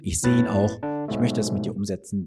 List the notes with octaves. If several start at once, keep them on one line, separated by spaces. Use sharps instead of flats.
F#2 A2 B4 A6
D3 D4
G#2 B2 F#3 G#3 A3